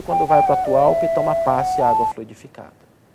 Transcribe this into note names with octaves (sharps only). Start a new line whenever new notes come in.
G5
G5
F#5
D5
E5
F5
F#5
A5